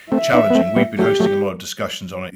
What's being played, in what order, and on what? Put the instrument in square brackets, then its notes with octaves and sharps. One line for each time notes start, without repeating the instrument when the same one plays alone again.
[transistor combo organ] A3 C4 [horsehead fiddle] E5
[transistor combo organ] B3 D#4
B3
A3 C4
G3 B3
[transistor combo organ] F#3 A3 [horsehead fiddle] G4
[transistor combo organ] F#3 A3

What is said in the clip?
challenging. We've been hosting a lot of discussions on it.